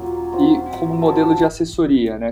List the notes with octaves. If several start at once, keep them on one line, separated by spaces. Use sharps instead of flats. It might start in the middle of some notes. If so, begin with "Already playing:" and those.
Already playing: F#3 A#3 C#4 F4
F#3 C4 F4 A#5
A#5
F#3 C4 F4 A5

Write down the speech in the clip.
e como modelo de assessoria, né?